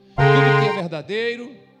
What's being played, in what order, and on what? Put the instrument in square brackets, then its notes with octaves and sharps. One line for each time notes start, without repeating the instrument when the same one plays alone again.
[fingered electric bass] C#3 [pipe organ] G#3 [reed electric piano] G#4 A4 F5 [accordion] G5 A#5 C6